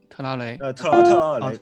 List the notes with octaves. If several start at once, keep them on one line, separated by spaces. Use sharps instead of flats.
F4